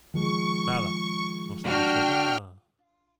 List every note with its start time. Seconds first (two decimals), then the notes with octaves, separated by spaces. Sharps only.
0.14 D#3 F3 G#3 C#6
1.64 D4 F#4 G5 F6